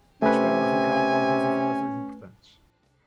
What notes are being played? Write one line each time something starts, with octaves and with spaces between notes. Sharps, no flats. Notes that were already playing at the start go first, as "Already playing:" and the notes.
C3 A3 C#4 B4 G#5